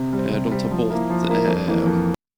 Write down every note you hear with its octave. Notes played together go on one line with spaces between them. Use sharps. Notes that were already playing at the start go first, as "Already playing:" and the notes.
Already playing: C3
G3 C4
C3
G3 C4
F3
A#3 E4 A#4
F3
A#3 E4 A#4
F2
E3 A#3
F2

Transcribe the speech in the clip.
eh, de tar bort eh,